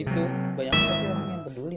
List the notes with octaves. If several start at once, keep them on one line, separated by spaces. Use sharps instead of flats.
C3 F#3
G#2 D#3 E3 E5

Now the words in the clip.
gitu. banyak kan tapi orang yang peduli